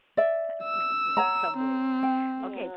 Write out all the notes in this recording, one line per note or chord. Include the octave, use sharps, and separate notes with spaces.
D5 E5
E6
C#5 F#5 A#5
C4
G5